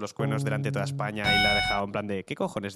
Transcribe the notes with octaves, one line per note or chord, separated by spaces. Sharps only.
C#3
F1 F#5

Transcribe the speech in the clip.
los cuernos delante de toda España y la ha dejado en plan de, ¿qué cojones?